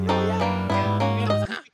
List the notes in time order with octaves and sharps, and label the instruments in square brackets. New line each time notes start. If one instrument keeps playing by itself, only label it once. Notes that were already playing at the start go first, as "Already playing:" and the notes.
Already playing: [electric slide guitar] F#2
[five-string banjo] C4 D#4 F#4 A4
E3 G3 A#3 D4
[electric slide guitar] G2 [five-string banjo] G3 B3 E4
[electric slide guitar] G#2
[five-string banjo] A#3 C#4 F#4
D#5